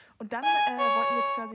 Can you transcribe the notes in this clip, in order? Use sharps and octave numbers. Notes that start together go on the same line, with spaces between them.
G#5
C#5